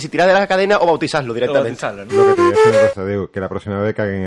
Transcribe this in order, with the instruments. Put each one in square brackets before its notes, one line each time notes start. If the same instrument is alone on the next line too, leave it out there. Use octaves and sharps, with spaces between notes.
[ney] G4
F4
A4
C#5